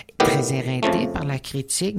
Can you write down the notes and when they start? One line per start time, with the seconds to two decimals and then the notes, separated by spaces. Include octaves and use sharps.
0.20 A2 D#3 B3 G4
0.83 F2 C#3 F3 A3